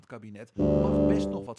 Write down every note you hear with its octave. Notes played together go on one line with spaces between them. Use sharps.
D2 G2